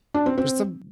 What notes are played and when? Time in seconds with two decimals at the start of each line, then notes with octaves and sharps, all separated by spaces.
0.14 D4
0.26 C4
0.38 C4